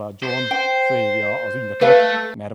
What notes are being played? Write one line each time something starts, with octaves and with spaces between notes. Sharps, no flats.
C5
G5
A3 B4 F5